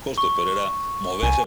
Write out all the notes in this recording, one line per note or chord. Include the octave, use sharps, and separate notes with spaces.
C#6
C2 G#5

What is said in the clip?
costos, pero era moverse